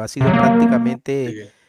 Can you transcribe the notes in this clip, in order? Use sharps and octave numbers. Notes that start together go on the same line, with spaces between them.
C3
F#3
A#3